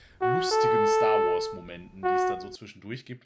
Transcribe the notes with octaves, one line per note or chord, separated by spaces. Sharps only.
F#4
A4
F#4